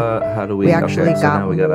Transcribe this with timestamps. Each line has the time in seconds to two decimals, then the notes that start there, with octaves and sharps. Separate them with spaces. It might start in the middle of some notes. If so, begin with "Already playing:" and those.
Already playing: B1
0.21 E5
0.64 G2 D3 G3 D4
1.07 E5